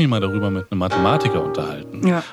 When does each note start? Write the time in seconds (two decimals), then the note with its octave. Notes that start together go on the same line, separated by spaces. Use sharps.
0.14 A#4
0.90 A#2 C#4 D#4 G4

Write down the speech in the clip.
mich mal darüber mit einem Mathematiker unterhalten. Ja.